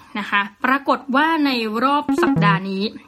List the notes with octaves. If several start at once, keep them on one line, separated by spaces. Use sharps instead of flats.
C#4
F4
C#4
E3